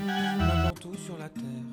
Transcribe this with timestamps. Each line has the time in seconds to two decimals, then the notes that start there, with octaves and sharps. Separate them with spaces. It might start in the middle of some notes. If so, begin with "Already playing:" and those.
Already playing: G3
0.08 F#5 G#5
0.39 E2 E5 F#5